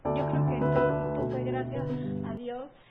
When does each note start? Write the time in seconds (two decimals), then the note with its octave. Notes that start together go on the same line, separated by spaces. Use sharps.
0.05 D2 A4 D5
0.19 D2
0.33 D3
0.47 D2
0.61 D3 B4 E5
0.76 D3 B4 E5
0.89 D4 B4 E5
1.04 A3 B4
1.18 B2 A4
1.32 B2
1.46 B2
1.60 B2
1.74 D3 B4
1.89 B3
2.03 G2